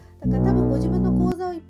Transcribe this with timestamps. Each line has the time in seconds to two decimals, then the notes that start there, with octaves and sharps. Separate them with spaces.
0.24 B1